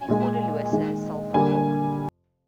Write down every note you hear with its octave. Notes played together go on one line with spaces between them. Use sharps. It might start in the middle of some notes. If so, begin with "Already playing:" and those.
Already playing: G#5
A#2 G#3
D#3 G#3
D3 G3 A#3 G#5